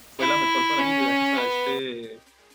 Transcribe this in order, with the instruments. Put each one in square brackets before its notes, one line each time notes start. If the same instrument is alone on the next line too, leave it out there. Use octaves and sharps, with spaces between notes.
[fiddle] E4
C#4
B3